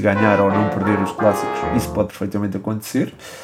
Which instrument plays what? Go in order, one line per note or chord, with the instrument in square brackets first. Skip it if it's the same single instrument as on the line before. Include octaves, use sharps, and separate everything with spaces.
[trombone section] C#3 C4 B4 [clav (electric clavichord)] C5
[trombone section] D3 [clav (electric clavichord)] F3 A3 F#4
[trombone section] F2 G#2 C#3 [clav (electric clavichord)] A4 A#4 C#5
[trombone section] C2 A#2 G#4 [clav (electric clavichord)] F4 G4
[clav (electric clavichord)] D#2 F3 A3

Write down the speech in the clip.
ganhar ou não perder os clássicos, isso pode perfeitamente acontecer